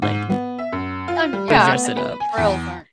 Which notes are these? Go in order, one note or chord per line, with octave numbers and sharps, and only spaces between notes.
G#2
B3
E5
F#2
F4
G3
A3
B3
B4
G#5
E2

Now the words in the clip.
like Um, yeah, dress I it mean, up. trails aren't,